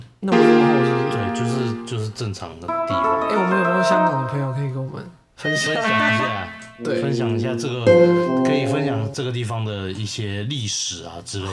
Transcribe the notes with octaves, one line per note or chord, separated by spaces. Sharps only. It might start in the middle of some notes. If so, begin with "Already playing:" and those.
A#3 F4 G4 G#4
E4
C#4
A4
D#5
A#4
C5
E5
D#4
D#5
A3
A#2
F3 C5
C3
C#3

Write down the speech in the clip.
那么落后，是不是？。对，就是就是正常的地方。哎、我们有没有香港的朋友可以跟我们分享？分享一下，对，分享一下这个，可以分享这个地方的一些历史啊之类的。